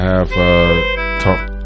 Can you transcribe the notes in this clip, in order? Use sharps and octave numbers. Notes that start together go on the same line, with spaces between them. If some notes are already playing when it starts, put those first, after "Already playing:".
C5
E4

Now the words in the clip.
have uh, talked